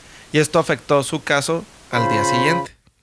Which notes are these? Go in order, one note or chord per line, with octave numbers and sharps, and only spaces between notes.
C#3 F4 C5 B5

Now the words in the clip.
Y esto afectó su caso al día siguiente.